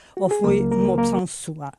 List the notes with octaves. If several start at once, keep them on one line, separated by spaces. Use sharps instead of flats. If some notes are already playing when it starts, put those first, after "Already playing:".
F#4
G#4
C#2 C#3 F#3 A#3 A#4
A#3 A#4
A#3 A#4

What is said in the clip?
ou foi uma opção sua?